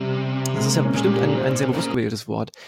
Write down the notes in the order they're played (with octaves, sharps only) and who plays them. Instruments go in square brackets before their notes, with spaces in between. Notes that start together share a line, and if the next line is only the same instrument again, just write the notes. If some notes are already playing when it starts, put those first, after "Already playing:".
Already playing: [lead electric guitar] C3 [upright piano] G3
[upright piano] G#3
A#3
C#4
[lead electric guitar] A#2 [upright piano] G#4
[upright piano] G4
D#4
C4
[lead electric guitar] C#3 [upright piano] A#3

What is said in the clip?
Das ist ja bestimmt ein, ein sehr bewusst gewähltes Wort.